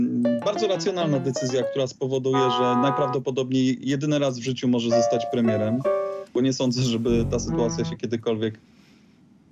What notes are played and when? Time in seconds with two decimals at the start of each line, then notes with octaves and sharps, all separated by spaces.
0.25 D5
0.42 F3
0.56 F4
0.75 E3
0.87 F#3
1.01 G3
1.15 F3
1.36 D#5
1.49 C4
1.62 C#5
2.33 F#4 G#4 B4
4.90 C#5 D5 F5
5.44 F#4 E5
5.84 G4 C#5 D5
7.08 F#1
7.49 E3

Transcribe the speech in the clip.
bardzo racjonalna decyzja, która spowoduje, że najprawdopodobniej jedyny raz w życiu może zostać premierem, bo nie sądzę, żeby ta sytuacja się kiedykolwiek y,